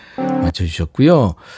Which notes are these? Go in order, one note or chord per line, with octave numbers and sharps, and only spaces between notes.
D3 F#3 C4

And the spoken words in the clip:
맞춰주셨고요.